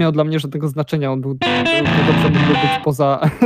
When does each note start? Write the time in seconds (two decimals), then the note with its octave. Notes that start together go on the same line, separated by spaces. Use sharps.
1.42 B3 F4
1.66 E4
1.85 E2 A2
2.34 F2 D3
2.54 B4 G5